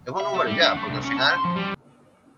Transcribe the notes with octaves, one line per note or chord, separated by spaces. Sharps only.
E5
A4
G3
D4
A3
C2
C#4
A5
C6
F3
G3